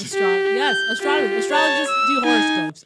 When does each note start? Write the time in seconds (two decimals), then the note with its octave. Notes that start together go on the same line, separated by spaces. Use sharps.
0.13 G4
0.63 G6
1.01 F4 G4
1.51 C#5 A5
1.88 E6
2.25 D#4 G#5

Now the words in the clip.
Astro- yes, astronomers. Astrologists do horoscopes.